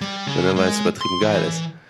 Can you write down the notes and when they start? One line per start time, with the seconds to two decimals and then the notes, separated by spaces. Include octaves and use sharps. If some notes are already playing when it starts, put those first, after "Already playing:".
0.01 G3
0.27 C#3
0.56 G#3
1.01 C6
1.22 E3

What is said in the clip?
sondern weil es übertrieben geil ist.